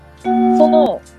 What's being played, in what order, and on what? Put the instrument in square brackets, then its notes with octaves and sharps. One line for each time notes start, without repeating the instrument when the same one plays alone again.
[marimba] A#3 F#4 F#5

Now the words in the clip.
その、